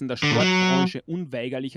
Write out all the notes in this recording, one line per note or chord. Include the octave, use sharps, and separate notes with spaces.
D3
A#2
F#3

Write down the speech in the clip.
in der Sportbranche unweigerlich